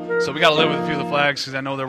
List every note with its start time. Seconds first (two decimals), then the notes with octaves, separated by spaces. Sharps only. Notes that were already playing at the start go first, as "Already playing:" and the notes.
Already playing: F3 A#3 D#4
0.09 A#4
0.56 F3 A#3 D#4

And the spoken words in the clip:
so we got to live with a few of the flags because I know they're